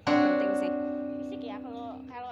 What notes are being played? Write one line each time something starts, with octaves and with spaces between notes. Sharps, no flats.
C4 D4 F#4 C#5